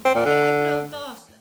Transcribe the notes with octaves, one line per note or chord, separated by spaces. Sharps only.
C4
A#2
D3